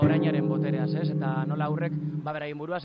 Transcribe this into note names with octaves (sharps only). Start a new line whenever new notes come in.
D3 D#3 F#3 G#3 C4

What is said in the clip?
orainaren botereaz, ez? Eta nola aurrek ba beraien buruaz